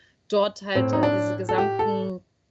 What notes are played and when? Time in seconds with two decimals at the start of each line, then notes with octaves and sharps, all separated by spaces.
0.75 A2 C4
0.93 D#4
1.03 D4
1.49 A4
1.58 G4
1.79 A4